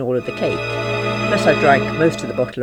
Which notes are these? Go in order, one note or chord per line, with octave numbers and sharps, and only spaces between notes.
A#1 A#2 G#3 D4 E5 D#6